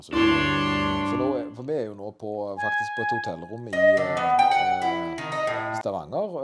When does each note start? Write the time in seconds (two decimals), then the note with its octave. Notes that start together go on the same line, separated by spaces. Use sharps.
0.13 D2 G2 D4 E4 C#5 C6
2.57 G#5
3.73 D#5
3.97 D3
4.17 B3
4.39 G5
4.51 F#5
4.82 E4
5.18 D#3
5.32 D#4
5.47 A2